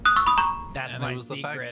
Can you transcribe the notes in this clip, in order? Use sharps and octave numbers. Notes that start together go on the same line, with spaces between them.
D#6 F#6
C#6 E6
B5 D#6
A#5 C#6